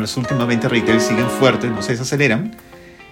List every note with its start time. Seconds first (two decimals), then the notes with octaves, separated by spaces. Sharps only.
0.24 D#5
0.30 G#3 D#4 F#4 C#5
0.88 D#5
1.18 C#5
1.77 D#5